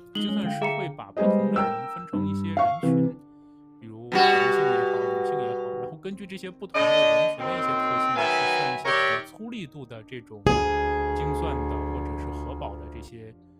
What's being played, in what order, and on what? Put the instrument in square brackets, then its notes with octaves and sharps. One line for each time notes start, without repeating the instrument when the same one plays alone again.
[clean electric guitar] G#3 [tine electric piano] D#4 [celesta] F#7 G7
[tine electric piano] F#3 C#4
D3 F5 G5
[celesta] G#4 A#5 C#7 [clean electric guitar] E5
[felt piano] G3 G#3 B3 G#4 C5 D#5
A#4 G5 E6
G2
F5 C#6
C3 E3
[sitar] B2 G3 F#4
[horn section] D3 D4 D#5
F#2 D#3 C4
D#3 F#3 B4 E5 G#5
G4 A#4 C#5 D5 E5
[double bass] D2 [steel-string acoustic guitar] G#4